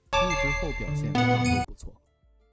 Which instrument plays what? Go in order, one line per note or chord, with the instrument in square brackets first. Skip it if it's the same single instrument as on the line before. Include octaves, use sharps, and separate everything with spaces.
[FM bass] D#1 [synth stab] C#5 A5 D6
[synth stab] C7
[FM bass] D3
[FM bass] A#2 [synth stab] B3 F#5
[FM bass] F2 [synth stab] C#7 D#7